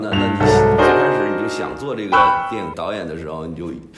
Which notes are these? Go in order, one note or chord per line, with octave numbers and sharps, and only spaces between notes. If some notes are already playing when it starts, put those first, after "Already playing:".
G2 F7
C2 G#2 F#3 A4
D4 D#4 F#4 G#4 A#4 C5
G5 B5 C#6 E6 F#6